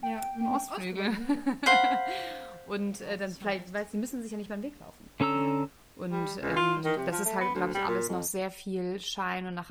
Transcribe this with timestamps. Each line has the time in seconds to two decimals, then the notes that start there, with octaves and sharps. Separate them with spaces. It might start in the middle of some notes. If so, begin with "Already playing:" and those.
0.03 G5
1.66 C5 F5 F#5 B5
5.20 D3 C#4 A4 A#5 E6
6.12 G3
6.41 C#2
6.56 F4
6.85 D#3
6.97 C3
7.12 F3
7.25 A3
7.41 B3
7.55 D2
7.75 G3
7.88 A#2
8.09 F2